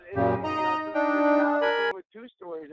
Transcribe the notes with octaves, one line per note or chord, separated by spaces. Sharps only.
F#2 A#2 C#3 G4
D#4 D#5 A#5
D4 D#4 G5
A#4 G#5 B5